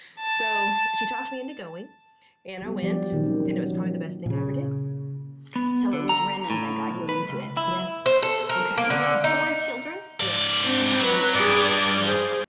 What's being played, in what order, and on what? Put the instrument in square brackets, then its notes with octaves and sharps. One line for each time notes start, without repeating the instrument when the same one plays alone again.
[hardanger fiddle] A5
[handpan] F#3 G3 B3 G4
F3 G3 G4 D5
A#2 D#3 F#3 A#3
C4 C#4
F#3
F3 F4
[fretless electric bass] A#2 C#3
[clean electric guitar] B3
D3
A#5
A2
B1
B4
C#2
E4
[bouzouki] C5
A4
A#4
A#3
D3
D#4
[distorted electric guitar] G#2 D5
[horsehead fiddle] C4 D4
[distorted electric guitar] F#3 [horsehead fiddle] B4
[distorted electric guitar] G2 [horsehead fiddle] G#4 D5
[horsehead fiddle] D5
G#4 C5